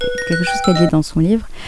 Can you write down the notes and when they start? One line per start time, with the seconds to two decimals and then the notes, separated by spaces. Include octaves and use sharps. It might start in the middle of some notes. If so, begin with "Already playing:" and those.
0.01 B4
0.18 A#6
0.32 F#6
0.47 G5
0.64 E6
0.75 D#5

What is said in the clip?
quelque chose qu'elle dit dans son livre,